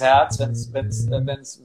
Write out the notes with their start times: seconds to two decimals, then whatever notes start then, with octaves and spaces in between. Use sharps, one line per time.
0.14 G2
0.31 A2
0.39 A#2
0.82 G#2
0.92 A2
1.00 A#2
1.08 B2
1.17 C3